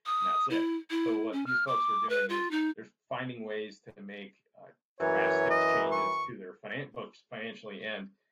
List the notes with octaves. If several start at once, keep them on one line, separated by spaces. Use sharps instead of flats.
D#6
E4
E4
C#4
F6
D6
B4
F4
D#4
F#2 E3 C#5
D#5
C#6